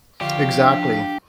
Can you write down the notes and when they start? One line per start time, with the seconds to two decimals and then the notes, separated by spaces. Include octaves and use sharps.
0.21 D3 F3 F4 G4 D5 F5
0.58 D4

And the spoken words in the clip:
Exactly.